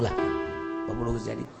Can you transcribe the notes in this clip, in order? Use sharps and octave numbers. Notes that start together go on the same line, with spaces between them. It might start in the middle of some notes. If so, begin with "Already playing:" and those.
F#4
E4 G4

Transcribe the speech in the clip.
lah. 40 geus jadi.